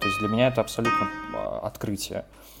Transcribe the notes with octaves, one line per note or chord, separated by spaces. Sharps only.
D#5
D#4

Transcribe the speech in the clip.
То есть для меня это абсолютно э, открытие.